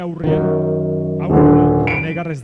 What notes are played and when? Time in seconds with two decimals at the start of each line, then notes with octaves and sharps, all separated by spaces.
0.24 F#2 D#3
1.30 D#1 D3
1.87 D7